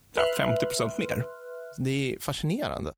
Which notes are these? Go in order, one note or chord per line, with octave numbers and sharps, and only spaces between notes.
B4 E5 C6 F6 F#6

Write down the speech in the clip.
ja, 50 procent mer. Det är fascinerande.